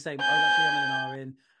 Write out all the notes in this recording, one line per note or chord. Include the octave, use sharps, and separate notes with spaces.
G#5 G6